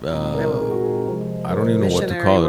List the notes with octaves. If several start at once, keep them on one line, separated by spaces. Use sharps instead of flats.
A#2 G#3 C4 D#4
A#4
G#4
F#4
G#4
C3 F3 G#3
A#4
C5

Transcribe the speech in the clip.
I Uh, will. I don't even know what to Missionary call it.